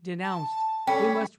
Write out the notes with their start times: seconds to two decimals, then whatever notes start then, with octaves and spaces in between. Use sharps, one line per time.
0.23 A5
0.87 G3 C#4 A4 G5 B5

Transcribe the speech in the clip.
denounced. We must